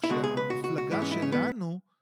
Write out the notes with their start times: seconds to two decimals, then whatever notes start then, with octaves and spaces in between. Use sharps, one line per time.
0.04 E4
0.09 C#2 B2 G#3 F#4
0.24 G#4
0.37 B4
0.50 F#4
0.64 F#4
0.78 F#4
0.91 G#2 E3 G#3 E4
1.02 C#4
1.11 E4
1.22 C#4
1.32 B3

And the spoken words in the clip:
שהמפלגה שלנו